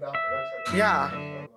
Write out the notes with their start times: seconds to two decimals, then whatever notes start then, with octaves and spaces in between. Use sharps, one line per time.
0.15 E5
0.66 F#2 E4 E6
1.10 D3